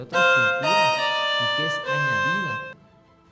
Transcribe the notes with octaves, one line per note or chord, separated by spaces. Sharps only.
C5 F5
D#5 A#5
D5
C5